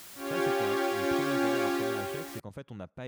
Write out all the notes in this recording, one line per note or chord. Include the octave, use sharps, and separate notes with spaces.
C#4 F4 G4 C#5